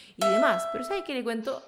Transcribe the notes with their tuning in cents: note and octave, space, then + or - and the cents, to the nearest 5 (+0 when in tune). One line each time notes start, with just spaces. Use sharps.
E5 +15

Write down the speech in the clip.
y demás. Pero ¿sabe qué le cuento?